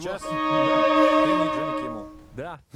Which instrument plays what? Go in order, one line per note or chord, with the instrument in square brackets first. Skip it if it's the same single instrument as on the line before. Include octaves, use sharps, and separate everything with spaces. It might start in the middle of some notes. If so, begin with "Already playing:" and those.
[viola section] D#4 C#5 D#5